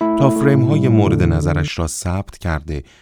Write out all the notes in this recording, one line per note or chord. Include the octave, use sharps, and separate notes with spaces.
A3 E4
A3
A3
A2
G3
A2
D3
D3
D3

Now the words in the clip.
تا فریم های مورد نظرش را ثبت کرده